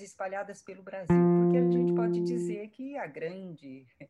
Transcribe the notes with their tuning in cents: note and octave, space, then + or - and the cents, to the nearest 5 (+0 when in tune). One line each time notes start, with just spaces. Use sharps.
F3 -5